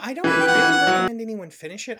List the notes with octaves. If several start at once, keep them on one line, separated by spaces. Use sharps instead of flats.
E3 B4
G5
F#5
E3
F#5
F#3